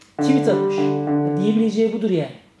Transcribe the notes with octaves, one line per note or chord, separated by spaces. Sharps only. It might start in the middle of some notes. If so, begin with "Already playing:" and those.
D3
G3
D3
D3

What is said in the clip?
Tweet atmış. Ha, diyebileceği budur yani.